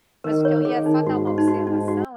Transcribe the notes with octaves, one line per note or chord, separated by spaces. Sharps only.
D#3 A#4
C#5
D#3 G#4
D#4
G#2 F#4
F#4
D#4
F#4
D#4
F#4